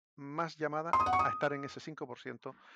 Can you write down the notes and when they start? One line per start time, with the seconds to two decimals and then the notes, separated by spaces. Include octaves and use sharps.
0.93 C6
1.00 D#6
1.06 F#5
1.13 C#6
1.19 D#6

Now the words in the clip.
más llamada a estar en ese 5%